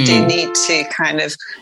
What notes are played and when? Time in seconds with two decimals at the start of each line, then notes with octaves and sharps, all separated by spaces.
0.11 F4 A4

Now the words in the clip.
you do hmm. need to kind of